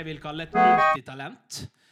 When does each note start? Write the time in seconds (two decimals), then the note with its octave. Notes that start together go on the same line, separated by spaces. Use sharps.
0.54 A3 B3 G#4
0.77 D#5 G5 C#6